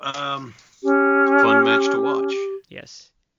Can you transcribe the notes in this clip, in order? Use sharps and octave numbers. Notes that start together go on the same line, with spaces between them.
C#4 G4